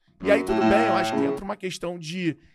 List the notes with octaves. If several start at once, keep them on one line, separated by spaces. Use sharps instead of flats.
F#2
A2
A2
C#3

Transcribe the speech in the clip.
E aí tudo bem, eu acho que entra uma questão de,